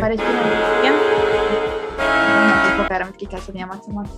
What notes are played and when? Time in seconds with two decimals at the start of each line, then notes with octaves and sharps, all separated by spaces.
0.18 F2 G#2 F#3 G#3 G#4 A4
1.98 A2 C#4 D#4 E4 C#5 F5